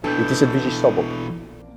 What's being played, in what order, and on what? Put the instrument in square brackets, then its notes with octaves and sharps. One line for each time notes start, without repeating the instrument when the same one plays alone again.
[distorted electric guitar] B2 E3 [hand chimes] D4 G6 [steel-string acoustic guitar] A4